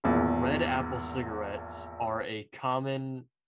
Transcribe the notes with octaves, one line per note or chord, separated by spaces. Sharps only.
G#1 E2 A#2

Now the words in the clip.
Red Apple cigarettes are a common